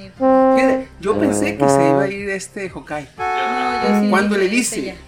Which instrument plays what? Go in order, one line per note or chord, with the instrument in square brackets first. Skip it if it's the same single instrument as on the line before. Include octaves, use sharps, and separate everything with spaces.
[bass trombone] C4
G#2
C#3
[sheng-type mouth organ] F#4 A4 G#5
[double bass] G#3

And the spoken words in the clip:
ir juntos. Fíjate, yo pensé que se iba a ir este yo No, yo sí. Cuando le dice, "Ella".